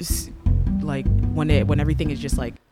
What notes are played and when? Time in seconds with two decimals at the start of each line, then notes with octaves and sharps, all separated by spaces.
0.10 E4
0.46 F1
0.67 G3
1.05 G1
1.23 B3
1.50 G2
1.71 C2
2.05 A#3
2.32 C#4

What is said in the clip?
like when it when everything is just like